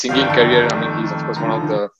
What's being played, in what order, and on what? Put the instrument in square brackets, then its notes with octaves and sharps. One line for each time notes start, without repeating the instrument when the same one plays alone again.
[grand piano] G1 F2 D#3 G3 F5
G5
A5
A#5
F2 D#3 A3
F1 D#2 D3 F3 A#5